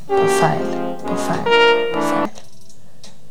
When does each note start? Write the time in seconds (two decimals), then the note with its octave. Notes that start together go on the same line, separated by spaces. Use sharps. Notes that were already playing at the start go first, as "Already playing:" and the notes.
0.10 A2 F#3 A#3 C#4 G4
0.55 F3 G#3 C4
1.01 B2 G#3 C#4
1.45 F3 A3 D4 A#4
1.91 E3 A3 D4